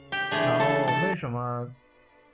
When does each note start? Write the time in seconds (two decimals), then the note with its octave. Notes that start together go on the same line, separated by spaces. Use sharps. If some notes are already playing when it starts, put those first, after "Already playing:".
Already playing: C#3 C#4
0.12 G4
0.31 E3 A3 D4 G#4
0.60 A4
0.88 A4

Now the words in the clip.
然后为什么